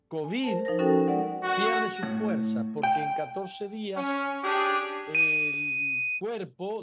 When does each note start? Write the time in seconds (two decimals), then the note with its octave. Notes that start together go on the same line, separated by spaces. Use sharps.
0.24 G#5
0.43 A#4 C5 A5
0.65 F3 D#4 A#4 C5 A#6
0.79 C#4 D#4 F#4 A4 A#4 G5
1.08 G#3 D5 F#5
1.43 F#4
2.03 A2
2.83 G5
3.97 C#4
4.44 D4 G4 G#4
5.15 D#7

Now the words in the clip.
COVID pierde su fuerza porque en 14 días el cuerpo